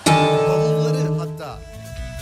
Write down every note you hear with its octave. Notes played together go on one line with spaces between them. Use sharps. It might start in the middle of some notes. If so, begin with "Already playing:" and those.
D3 D#3 A4 G#5 A5